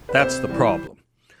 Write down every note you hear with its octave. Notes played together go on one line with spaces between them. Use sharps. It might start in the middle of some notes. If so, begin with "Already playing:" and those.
B4
C3 C5
E3 G3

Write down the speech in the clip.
That's the problem.